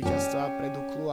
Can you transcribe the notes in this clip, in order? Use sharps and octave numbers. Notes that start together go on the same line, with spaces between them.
C#4 G4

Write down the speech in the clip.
víťazstva pre Duklu,